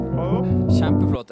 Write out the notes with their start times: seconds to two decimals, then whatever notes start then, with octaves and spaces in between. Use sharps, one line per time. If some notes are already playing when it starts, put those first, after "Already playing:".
Already playing: C2 F#3 A#3
0.13 C3
0.31 F#3
0.49 G1
0.68 G1
0.86 G2